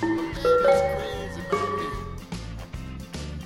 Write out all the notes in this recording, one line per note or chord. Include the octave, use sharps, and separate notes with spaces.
E4
B4
C#5 G5
G#4